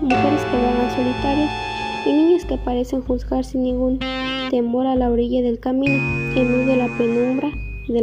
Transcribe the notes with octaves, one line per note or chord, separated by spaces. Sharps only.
A2 F#4 G4 F5 F#5 G#5 A5 E7
C4
A#2 C#3 A#3 D#7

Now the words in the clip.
mujeres que vagan solitarios y niños que parecen juzgar sin ningún temor a la orilla del camino, en medio de la penumbra de